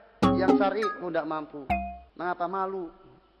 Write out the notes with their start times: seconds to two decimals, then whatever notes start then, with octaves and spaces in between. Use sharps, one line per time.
0.22 C2 A2 F#3 C4 G#4 C#6
0.48 C4 C#4 G#4
0.82 D#6 G#6
1.70 C2 F5 D#7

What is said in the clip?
yang syar'i tidak mampu. Mengapa malu?